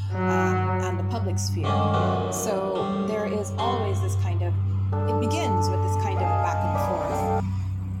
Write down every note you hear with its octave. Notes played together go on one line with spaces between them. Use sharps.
F#3
D3 D#3 G#3 A#3 C#4
A1 F#2 A#2 E3 B3
A2 G3
C2 C3 C4 C6 C#6
D4 A4
D#5 F5 G#5 A5
D#4 D5 G#5 B5
A4 D#5 F5 G5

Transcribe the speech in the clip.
um, and the public sphere. So there is always this kind of. It begins with this kind of back and forth